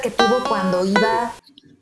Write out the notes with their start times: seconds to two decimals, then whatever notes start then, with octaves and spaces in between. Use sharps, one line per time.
0.19 G4
0.45 C#4
0.96 B4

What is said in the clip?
que tuvo cuando iba